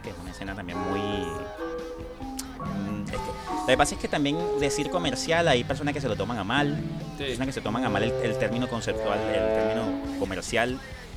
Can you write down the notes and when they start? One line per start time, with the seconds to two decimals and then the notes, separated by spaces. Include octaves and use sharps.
0.74 C#4 D#4 G4 G#4
1.58 E4 B4 D6
2.20 C4
2.60 D#3 G3 A3
3.14 G4 A5
3.47 D4 D#4 F4 F#5 C#6
4.31 G#4
4.85 C4
5.34 G2 D#3
6.58 D3 E3 G#3 A3 D4 E4
7.61 C3
8.86 A2
9.81 C#4